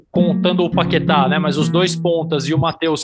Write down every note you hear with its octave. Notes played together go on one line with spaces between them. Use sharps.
F#3 A3 A#3
A#1 C#3 F3 C#4
F3 F#3
E3 A#3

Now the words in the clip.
contando o Paquetá, né, mas os dois pontas e o Matheus,